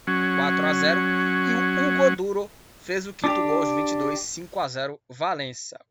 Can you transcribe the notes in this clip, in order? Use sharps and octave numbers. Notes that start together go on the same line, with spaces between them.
F#3 C#4
D4 G4